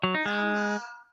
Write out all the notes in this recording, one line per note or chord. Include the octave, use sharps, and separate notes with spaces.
F#3
D#4
G#3